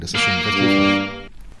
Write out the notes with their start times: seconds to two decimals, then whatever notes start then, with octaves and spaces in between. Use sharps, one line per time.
0.15 A#3
0.51 G2